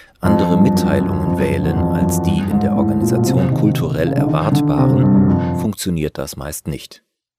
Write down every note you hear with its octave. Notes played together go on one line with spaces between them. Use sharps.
F2
G2
F#2
F#2
F2
F#2
F2
E2
F2
F#2
G2
G#2
A2
A#2
B2
A#2
C3
D#3
C#3
D3
D#3
D3
C3
F#2
G2
F#2
F2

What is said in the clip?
andere Mitteilungen wählen als die in der Organisation kulturell erwartbaren, funktioniert das meist nicht.